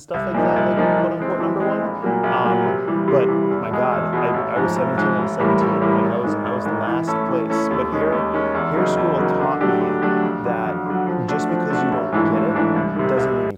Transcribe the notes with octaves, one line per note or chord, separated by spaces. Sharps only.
C2
A#2 F3 A#3 D#4
C2
A#2 F3 A#3 D#4
E3
G#3 C4
E3
G#3 C4
A#1
A#2 F#3 A#3
A#1
A#2 F#3 A#3
C3
E3 G3
C3
E3 G3
E2
B2 G#3
E2
B2 G#3
A1
G#2 F3
A1
G#2 F3
A1
A2 E3 G3 A#3
A1
A2 E3 G3 A#3
G#1
G#2 D#3
G#1
G#2 D#3
E3
A3 C#4 E4 A4
E3
A3 C#4 E4 A4
D#2
D#3 G#3 C#4
D#2
D#3 G#3 C#4
E2
C#3 F#3 A#3 D#4
E2
C#3 F#3 A#3 D#4
D3
F#3 A3 D4 G4
D3
F#3 A3 D4 G4
F2
D3 F#3
F2
D3 F#3
F3
A3 D4 F#4
F3
A3 D4 F#4
A1
G#2 E3 A3 D4
A1
G#2 E3 A3 D4
C2
C3 D#3
C2